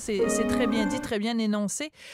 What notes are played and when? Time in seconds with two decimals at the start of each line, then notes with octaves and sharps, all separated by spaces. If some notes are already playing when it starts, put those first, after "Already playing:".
0.19 G#3 B3 C#4 A#4 D#5
0.70 D4 C5